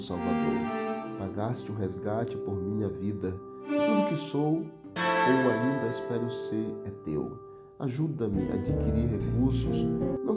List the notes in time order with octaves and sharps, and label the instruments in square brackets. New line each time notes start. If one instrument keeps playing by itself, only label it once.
[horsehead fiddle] A#3 G4
A3 G4
[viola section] D4
[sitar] F3 A3 E4
[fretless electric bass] F#2 D#3 A#3 B3
D2 D3 D#3
A#1
C3 E3 A#3
B2 F3 C4 C#4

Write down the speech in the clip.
Salvador. Pagaste o resgate por minha vida, e tudo que sou ou ainda espero ser é teu. Ajuda-me a adquirir recursos, não